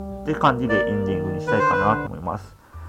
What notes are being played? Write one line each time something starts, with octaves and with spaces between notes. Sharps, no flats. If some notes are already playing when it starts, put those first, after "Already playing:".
Already playing: G3
A#3
A#3 D5
D#3
D3 B4
C5
B4
D3